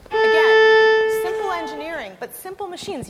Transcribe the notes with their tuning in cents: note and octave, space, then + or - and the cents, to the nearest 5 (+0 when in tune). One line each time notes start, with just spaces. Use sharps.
A4 +0
A4 -15